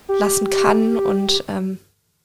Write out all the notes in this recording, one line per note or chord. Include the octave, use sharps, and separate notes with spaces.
G4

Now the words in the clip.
lassen kann und ähm,